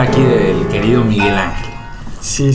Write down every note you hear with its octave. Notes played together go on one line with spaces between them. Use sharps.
A2 C3 E3 G#3 A4
F5 G#5 A#5 F#6 D#7 E7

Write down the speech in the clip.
aquí del querido Miguel Ángel. Sí,